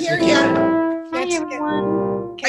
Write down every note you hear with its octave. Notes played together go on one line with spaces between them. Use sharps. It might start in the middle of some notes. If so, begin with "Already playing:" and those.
A#1 A2 G3 C4 E4
F4
C2 A#2 G3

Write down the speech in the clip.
hear you. can. Hi, Yes, everyone. Are